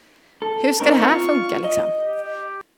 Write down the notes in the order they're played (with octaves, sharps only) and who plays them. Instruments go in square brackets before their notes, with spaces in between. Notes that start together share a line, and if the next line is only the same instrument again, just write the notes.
[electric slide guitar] A4
[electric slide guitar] C4 D#4 A#4 [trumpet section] F5 C#6
[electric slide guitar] F4
D#5
[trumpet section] G4